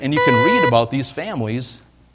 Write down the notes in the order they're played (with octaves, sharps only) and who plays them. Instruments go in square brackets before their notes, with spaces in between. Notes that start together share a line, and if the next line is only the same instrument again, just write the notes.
[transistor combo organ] B4